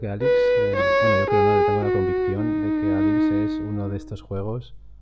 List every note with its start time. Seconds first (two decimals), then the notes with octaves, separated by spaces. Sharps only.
0.22 B4
0.77 C#5
1.31 G#4
1.85 F#4
2.40 D#4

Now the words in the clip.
que Alex, eh, bueno, yo creo no, tengo la convicción de que Alex es uno de estos juegos,